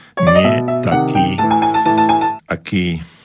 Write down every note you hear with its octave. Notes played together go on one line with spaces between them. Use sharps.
C#5
D5
D#5
B2 E5
E5
C3 D#3 F#5
G5
A2 A5
E3
G#5
G#5
A5
A2 E3 A5
A5
G#5
A5